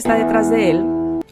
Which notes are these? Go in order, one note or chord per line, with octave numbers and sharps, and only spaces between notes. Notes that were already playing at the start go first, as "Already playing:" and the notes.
E2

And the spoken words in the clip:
está detrás de él,